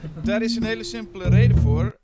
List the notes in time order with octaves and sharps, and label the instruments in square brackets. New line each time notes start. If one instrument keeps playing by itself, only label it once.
[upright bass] A#3
F4
B1 F2
D#2 A#2